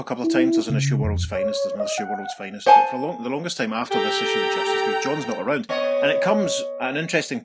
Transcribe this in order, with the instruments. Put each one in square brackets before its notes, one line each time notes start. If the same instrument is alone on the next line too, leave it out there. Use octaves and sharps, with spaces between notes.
[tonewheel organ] E4
C#3
F2
C#5
D#5
F#5
[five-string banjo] C5 F#5 G#5 A5
[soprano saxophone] G4 [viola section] A4 G5 A#5
[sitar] B3 C#5 D#5